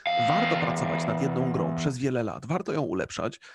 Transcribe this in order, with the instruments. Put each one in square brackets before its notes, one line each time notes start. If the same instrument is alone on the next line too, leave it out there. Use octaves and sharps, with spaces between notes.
[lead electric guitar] E2 F5